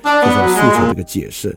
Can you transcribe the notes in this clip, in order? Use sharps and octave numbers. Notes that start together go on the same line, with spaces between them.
D4
B3
F#3
G#3
A#2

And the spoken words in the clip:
就是要诉求这个解释。